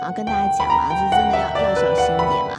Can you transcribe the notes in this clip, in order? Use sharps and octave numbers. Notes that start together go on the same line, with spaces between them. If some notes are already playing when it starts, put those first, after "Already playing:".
Already playing: F#5
G5
B5
A#5
G5
F#5
E5
D5
B4
F#5
B5